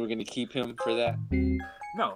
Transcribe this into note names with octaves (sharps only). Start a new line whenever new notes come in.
C5 G#5 C6 D#6 E6 G6
A2 D#3
D#2 G3 C4 F#4 C7
G5 G#6
G#5 C#7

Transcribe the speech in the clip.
we're gonna keep him for that? no,